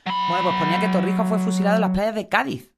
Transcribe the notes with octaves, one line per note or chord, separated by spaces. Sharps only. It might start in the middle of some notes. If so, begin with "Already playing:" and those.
F#3 B5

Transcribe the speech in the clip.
Bueno, pues ponía que Torrijos fue fusilado en las playas de Cádiz.